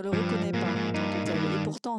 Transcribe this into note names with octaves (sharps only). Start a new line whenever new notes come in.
G2 F3
G#2 A#3
G2
G#2
G2 D#4
G#2
G2 D#3